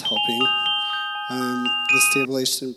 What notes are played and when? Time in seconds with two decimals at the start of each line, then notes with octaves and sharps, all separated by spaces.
0.05 G7
0.16 G#5 F7
0.41 D#6 G6 F7
0.65 G#5 G7
0.90 D#6 G6
1.15 G#5
1.41 D#6 G6
1.66 G#5 F7
1.89 D#6 G6 D#7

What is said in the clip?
helping um, the stabilization